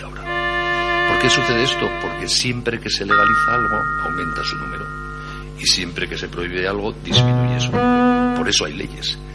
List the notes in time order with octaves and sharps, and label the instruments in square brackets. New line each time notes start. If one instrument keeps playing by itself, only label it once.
[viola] F4 D5
[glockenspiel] D#6 F6 A#6
[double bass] B2
B3